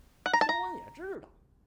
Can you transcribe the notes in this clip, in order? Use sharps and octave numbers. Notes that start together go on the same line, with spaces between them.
F#5
A#5
A5
A#5